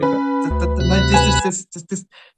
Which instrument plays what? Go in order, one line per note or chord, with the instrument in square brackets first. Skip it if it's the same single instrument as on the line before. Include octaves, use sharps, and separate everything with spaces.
[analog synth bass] C#4 [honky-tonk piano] B4
[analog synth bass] D2
[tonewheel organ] C3 B5 F#6
[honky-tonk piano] B4 G#5 E7